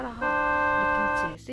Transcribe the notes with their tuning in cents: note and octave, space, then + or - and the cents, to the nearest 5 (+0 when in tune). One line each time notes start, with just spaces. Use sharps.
D4 +15 C5 +0 G5 +10